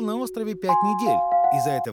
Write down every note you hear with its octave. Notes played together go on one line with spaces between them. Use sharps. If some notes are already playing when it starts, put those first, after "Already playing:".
Already playing: F#4
G#5 C6
F5
F5
F#5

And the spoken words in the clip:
на острове пять недель и за это